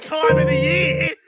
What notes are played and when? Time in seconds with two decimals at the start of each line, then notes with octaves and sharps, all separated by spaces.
0.23 A#4
0.29 E2 D3 F3 C5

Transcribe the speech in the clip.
time of the year